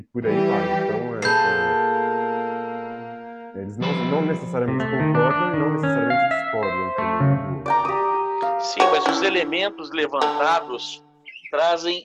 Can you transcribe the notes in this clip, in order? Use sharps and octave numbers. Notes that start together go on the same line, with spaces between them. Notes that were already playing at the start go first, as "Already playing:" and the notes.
E3 G3 G4
A#2 G#3 A#3 B3 A4 G6 C7
F3 G3 B4 C5 G#5 B5
C3
A3
D#3
D4
D4
D#3
C#4
F5
E5
C5
A3
C#3
D5 G5 A#5
G4 D#6
F5
F#4 C#5
C#4 E4
D3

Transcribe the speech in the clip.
por aí vai. Então, é, é eles não, não necessariamente concordam e não necessariamente discordam também um do outro. Sim, mas os elementos levantados trazem